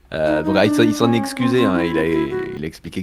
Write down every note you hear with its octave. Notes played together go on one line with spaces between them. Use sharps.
D#4
D#4
D4
C#4
C4
C4
E4
E4
F#4